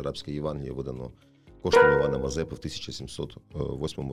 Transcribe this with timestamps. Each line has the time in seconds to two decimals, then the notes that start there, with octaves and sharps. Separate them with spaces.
1.73 A#4 B4